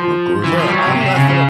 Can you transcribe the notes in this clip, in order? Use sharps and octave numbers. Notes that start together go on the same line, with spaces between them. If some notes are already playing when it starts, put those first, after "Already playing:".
Already playing: F3
E3
F3
G3
F#3
C3
C3
C#3
C#3